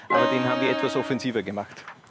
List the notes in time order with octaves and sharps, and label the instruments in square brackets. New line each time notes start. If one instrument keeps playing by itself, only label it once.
[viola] C#4 D#4 [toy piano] F#4 C#5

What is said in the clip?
Aber den haben wir etwas offensiver gemacht.